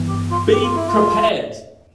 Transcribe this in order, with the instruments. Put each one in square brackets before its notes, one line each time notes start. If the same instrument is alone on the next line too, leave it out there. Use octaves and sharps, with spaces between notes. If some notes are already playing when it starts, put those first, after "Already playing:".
Already playing: [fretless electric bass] G2 E3 B3
[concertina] G4
F4
G4
F4
E4
F4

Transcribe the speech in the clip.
be prepared.